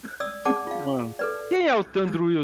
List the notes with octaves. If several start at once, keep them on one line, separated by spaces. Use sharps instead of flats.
D5 D#6 E6
G#4 D5 F#5 A5 D6
F4 F5
A4 B4 D5